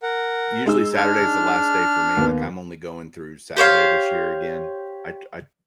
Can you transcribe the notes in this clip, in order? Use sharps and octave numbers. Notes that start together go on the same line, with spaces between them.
A#4 F#5
G#3 D#4 E6
D4 F6
D#2 B3
G4 C5 C#5 F5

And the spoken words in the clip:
usually Saturday is the last day for me. Like I'm only going through Saturday this year again. I, I